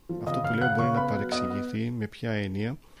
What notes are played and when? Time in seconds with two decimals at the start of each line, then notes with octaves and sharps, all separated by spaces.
0.09 F3
0.26 C#3 D#5 D#6
0.44 C#3 F5 F6
0.61 C#3 F#5 F#6
0.79 C#3 C#5 C#6
0.96 B3 B4 B5
1.14 F#3
1.32 B3 D#5 D#6
1.50 B3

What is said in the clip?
αυτό που λέω μπορεί να παρεξηγηθεί με ποια έννοια.